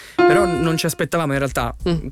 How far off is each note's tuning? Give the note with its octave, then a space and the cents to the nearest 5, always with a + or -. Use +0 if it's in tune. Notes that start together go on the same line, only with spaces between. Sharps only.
F4 +10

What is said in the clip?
però non ci aspettavamo in realtà mm.